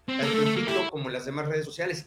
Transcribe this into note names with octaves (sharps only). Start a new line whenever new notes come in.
C4
A#3 A4
A3
A3
A#3
E4 G4